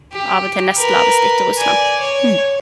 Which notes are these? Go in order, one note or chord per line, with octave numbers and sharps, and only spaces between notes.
G4
A#4 B4
D5 G#5
C#5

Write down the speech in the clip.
av og til nest lavest etter Russland. Mm.